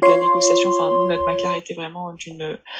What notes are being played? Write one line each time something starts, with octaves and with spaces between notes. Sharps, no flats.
F4 C#5 C6